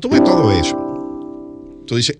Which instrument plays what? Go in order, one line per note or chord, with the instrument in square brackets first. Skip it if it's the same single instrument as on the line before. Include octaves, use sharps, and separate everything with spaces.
[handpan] C4 D4 E4 G4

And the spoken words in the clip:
tú ves todo eso, tú dices,